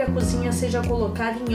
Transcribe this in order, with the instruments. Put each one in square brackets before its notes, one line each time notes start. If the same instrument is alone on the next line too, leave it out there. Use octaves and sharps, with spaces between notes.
[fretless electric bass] F2